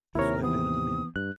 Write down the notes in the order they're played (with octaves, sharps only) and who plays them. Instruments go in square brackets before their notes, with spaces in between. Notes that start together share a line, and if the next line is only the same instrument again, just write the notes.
[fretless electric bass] D#2 C3 [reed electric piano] E4 C#5 [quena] A#4
[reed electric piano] E3 B3 [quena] D#6
[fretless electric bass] G2 [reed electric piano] F#6